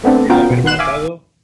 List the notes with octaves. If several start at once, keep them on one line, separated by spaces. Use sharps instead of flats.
A3 B3 C4 D4 A4
B3 C#4 F4 F#4 A#4 G5
B2
D#3 B3 C6 F#6 E7
E5 F5 G#5 D6